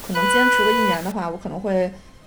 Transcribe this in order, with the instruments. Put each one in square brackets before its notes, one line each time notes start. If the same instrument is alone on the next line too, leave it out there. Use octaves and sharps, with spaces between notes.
[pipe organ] B4 F#6